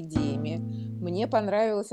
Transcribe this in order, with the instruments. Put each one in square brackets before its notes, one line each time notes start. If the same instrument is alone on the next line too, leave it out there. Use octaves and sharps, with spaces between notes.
[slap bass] A2 B3